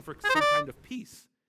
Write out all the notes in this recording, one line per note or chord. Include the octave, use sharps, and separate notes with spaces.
G#4
C5
D#4
D5